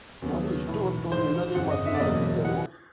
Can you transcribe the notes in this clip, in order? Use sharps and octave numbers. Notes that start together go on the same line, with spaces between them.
D#2 C#3 F#3 B3
B1 A2 E3 A3
A1 G#2 F3 G#3 C5
G1 F2 C#3 F#5
D#5
E5
D5
E1 E2 C#3 F#3 A#3 D#5
E3 G3 F#5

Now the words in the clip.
ನಾವು ಇಷ್ಟು ಹೊತ್ತು ನಿನ್ನದೇ ಮಾತನಾಡುತ್ತಿದ್ದೆವು.